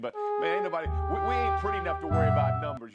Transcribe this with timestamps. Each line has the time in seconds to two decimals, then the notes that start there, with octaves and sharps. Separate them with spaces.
0.15 G#4
0.86 D#2 G4
2.11 F#2 A#2 E5 F#5